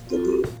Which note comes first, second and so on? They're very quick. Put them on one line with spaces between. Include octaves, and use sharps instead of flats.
C4 F4 A4 F#4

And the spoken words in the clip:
Jadi